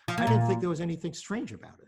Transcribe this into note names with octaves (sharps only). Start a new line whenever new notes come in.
F3
A#3
A#2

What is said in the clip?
I didn't think there was anything strange about it.